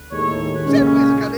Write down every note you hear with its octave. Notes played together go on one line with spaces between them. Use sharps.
D#2 A2 G#3 D#4 A4 C#5
A#2 C#3 G#3 C#4